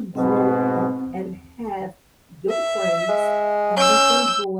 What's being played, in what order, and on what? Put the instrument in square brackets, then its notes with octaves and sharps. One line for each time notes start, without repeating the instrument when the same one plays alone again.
[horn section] G#2 B2 [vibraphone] C4
[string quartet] E5
[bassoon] G#3
[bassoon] C#4 [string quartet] E6 G6